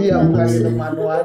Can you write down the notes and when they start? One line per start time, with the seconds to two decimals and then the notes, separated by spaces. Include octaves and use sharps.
0.10 E2
0.22 E3
0.34 A#2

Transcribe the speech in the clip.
iya bukan nggak hitung manual.